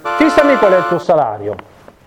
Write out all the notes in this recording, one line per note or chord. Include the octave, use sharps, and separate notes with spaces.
F4 A4 D5 D6 F#6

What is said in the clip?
Fissami qual è il tuo salario.